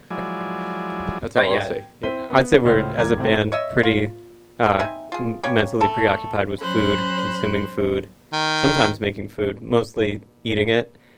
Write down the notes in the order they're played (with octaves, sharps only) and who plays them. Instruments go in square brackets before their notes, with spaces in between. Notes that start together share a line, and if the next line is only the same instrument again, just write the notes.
[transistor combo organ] F3 F#3 G#3 E4 D5 G#5
[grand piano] G5 G#6
C4 E4 C5 B6 D#7 G7
B3
C#2 A2 F3 C5 C#5 F6
D#1 A#5 D6 G#6
A2 C3 A3 C4 F#4
[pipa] C#5 D#5 E5
F4
C4 D#4 E5 G#5
F4 G#4
A#3 C#4 G4 C#5
A3 A4 A5
[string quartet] F#3 C#4 C5 B5 F#6
[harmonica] D#3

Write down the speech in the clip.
That's all Not I'll yet. say. Yep. I'd say we're, as a band, pretty uh, m- mentally preoccupied with food, consuming food, sometimes making food, mostly eating it.